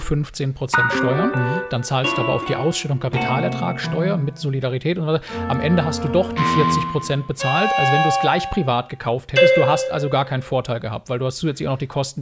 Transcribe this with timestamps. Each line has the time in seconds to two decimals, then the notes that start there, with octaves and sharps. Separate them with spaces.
0.74 A#5 D#6 F#6
0.90 C4 G4 C#5
1.09 F#4 G4 D5
1.34 B4 A5
2.04 D4 E4 F4 C#5
2.42 F4 F#5
3.13 C3 A3 A#3 F#4
3.84 E3
5.28 F2 A#3 A4
6.37 E2 C6
7.40 C#5 G5
9.36 C5 C#5 G6 C7 E7 F#7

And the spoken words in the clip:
15% Steuern, mhm. dann zahlst du aber auf die Ausschüttung Kapitalertragssteuer mit Solidarität und am Ende hast du doch die 40% bezahlt, als wenn du es gleich privat gekauft hättest. Du hast also gar keinen Vorteil gehabt, weil du hast zusätzlich auch noch die Kosten